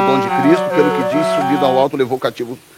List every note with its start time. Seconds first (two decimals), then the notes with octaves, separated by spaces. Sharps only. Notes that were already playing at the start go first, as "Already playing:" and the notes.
Already playing: G3
0.29 F#3 G5
0.44 E5
0.57 D5
0.70 F#3 C5
0.81 B4
0.91 A4
1.02 D5
1.13 F#3 E5
1.41 G5
1.53 G5
1.57 F#5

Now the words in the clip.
dom de Cristo, pelo que diz, subindo ao alto, levou cativo,